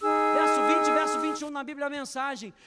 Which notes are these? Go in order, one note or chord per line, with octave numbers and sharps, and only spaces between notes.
D#4 G#4 E6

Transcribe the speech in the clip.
verso 20, verso 21 na Bíblia a mensagem.